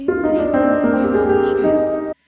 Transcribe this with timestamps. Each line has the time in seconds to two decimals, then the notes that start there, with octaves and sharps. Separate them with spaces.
0.08 F4
0.24 D#4
0.38 D4
0.54 C4
0.84 A#3
0.93 C4
1.04 G4
1.14 G#4
1.29 G4
1.64 D#4